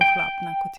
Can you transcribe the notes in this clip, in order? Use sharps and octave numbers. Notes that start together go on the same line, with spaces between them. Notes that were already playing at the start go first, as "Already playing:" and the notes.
G5